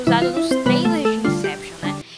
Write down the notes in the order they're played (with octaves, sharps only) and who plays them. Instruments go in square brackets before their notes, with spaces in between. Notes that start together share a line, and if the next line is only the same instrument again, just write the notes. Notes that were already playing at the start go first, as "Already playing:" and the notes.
[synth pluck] C3 E3 G3 E4 E5
F4 F5
E4 E5
C4 C5
C3 E3 G3 B3 B4
A3 A4
A3 A4
D3 G3 D4 F4
G4
D3 G3 D4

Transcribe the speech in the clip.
usado nos trailers de Inception, né?